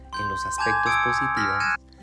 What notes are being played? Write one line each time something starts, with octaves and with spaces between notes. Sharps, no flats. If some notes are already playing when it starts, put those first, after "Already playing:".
C6 G6
G#5 A5 D6 G6 G#6 F7
D#6 E6 G#6 C#7 D7
F6 A#6 B6
F#6 G#6 A#6 C#7 D#7 E7